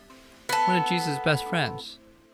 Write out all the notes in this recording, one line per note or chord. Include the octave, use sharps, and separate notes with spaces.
B3 A4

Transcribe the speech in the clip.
One of Jesus' best friends.